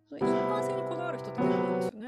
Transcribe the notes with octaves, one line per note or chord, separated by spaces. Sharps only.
C3 G3 B3 E4
C3 F#3 B3